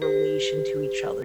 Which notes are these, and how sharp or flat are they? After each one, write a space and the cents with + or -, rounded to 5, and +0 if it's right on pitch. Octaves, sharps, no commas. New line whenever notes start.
G4 +35 C5 -45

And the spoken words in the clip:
relation to each other.